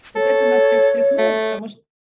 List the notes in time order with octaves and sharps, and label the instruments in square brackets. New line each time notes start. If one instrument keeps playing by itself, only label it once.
[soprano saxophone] A4 [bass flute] C#5
[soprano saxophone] A3